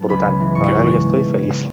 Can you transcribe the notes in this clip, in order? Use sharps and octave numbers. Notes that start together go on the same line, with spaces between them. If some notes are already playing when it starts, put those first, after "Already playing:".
Already playing: F#3 B3 C#4 A5
C#2 B5
C#3
E3
G#2 C#6
E3
G#3
B2
A3
C#4
C#3